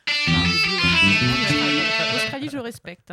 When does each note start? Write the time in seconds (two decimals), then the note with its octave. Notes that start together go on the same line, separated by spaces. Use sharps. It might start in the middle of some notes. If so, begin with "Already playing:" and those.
0.08 D4
0.27 E2 G4
0.37 F2
0.46 A4
0.65 G4
0.79 F2 F4
0.88 D4
0.93 E4
1.02 G2
1.07 A3
1.21 B2
1.50 D3